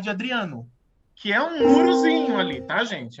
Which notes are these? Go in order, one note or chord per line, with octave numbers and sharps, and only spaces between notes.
C4 A#4